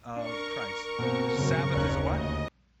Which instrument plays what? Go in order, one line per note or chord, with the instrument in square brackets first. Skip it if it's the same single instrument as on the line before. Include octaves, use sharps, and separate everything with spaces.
[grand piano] D4 [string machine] A#4 C#6
[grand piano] B2 A#3 C4
[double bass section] F#2 C#3
[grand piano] F#1 C#4 F#6 [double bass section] D#2
[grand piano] D2 [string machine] D#5